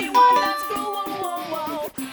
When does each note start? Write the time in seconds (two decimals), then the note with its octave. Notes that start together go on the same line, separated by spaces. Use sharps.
0.14 B4
0.36 D5